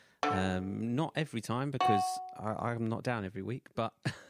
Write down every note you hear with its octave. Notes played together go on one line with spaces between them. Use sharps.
D3
F#4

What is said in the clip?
um, not every time because I, I'm not down every week, but